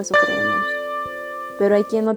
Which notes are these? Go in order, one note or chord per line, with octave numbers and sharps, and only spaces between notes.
D5 A6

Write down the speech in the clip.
eso creemos. Pero hay quien no